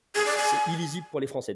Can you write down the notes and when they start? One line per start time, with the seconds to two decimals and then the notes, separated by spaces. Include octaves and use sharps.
0.15 G#4
0.26 D5
0.37 G#5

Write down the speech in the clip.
c'est illisible pour les Français.